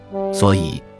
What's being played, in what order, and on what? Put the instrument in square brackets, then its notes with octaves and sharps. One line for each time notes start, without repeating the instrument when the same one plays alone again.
[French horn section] G3